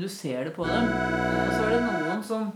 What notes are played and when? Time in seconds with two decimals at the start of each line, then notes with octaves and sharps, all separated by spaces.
0.64 B1 E4 F#5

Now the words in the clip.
Du ser det på dem. Og så er det noen som